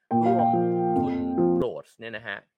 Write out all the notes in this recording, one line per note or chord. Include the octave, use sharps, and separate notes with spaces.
A#2 G5
F5
G5
F3
F2
F3